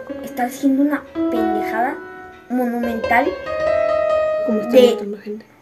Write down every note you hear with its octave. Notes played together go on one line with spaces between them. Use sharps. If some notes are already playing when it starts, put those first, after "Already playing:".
Already playing: C5
C#4
E4
F#4
C5
C5
C#5
D#5
D#5
E5
D#5
D#5
G#4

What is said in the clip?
estar haciendo una pendejada monumental Como estás De- matando gente.